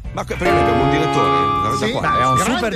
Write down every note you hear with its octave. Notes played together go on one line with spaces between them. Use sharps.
C#3 F4 G#4 A4 D5
D6
D6